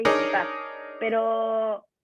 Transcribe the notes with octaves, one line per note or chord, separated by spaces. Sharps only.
D4 D#4 G#4 A#4 C#5 D5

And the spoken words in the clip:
disfrutar. Pero